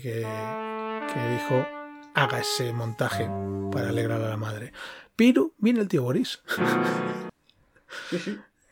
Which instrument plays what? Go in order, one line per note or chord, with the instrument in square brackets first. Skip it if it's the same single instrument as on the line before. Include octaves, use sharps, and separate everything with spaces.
[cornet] A3
D4
G#4
[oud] G2
[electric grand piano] B2 D#3 F3 F#3 A3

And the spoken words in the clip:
que- que el hijo haga ese montaje para alegrar a la madre. Pero viene el tío Boris. Sí, sí.